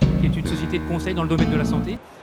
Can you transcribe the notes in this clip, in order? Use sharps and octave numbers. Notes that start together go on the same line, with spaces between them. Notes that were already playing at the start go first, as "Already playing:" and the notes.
F#1 C2 D#3 F#3
D#2
A#1 A3